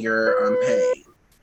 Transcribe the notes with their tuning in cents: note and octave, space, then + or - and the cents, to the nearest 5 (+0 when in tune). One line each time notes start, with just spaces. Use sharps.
B4 +35